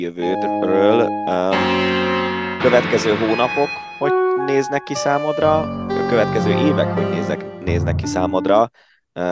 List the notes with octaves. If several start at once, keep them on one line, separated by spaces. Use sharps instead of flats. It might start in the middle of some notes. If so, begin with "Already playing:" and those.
G#2 G#5
F#2 F#3 A#3 C4
E2 G2 D#3 F3 A3
G#5
F#4
G#5
D5
F#1
G4
G#2 F3
G3
F2 A2 D3
D4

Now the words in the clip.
jövőről. Um, következő hónapok hogy néznek ki számodra, a következő évek hogy néznek, néznek ki számodra,